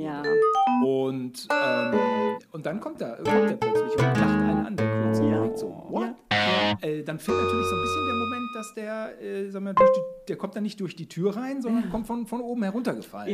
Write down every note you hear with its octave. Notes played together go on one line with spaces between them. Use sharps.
A4
D#6
G5
B3
D4 C#5 E6
G#3 B4 A5
G#3 D4 A4
A4
D#4
C3 B3 E4
D#2 G#3
A2
G#2
F#2 D#6
C5 C6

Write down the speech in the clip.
Ja. Und, ähm, und dann kommt er, kommt er plötzlich und lacht einen an, der Kurze. Und Ja. man denkt so, what? Ja. Äh, dann fehlt natürlich so ein bisschen der Moment, dass der, äh, sagen wir, durch die, der kommt dann nicht durch die Tür rein, sondern kommt von, von oben heruntergefallen.